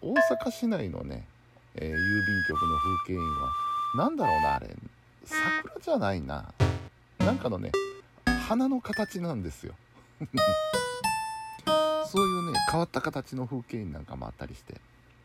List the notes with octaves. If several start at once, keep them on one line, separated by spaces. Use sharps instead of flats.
E5 C6 G#6 A6
G#6
D6
D6
A5
D#4
F2 G#2 C3
G2 F#3
G4
A1 B3 G#6
A6
D#5
B4
A5
D#4
D6
G#5